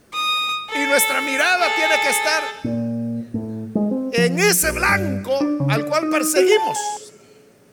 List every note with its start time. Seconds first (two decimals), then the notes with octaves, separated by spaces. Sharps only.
0.13 D#6
0.69 A4
1.59 G#4 A4
2.64 A#2
3.34 A2
3.75 G#3
3.91 C4
4.18 F3
4.63 B1
4.89 G2
5.41 D4
5.60 C#3
5.76 D4
6.03 D#4
6.36 F#4
6.52 A5
6.76 G#5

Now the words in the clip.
Y nuestra mirada tiene que estar en ese blanco al cual perseguimos